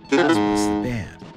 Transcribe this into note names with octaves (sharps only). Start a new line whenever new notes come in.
C#3
F3
D3
E3
G#2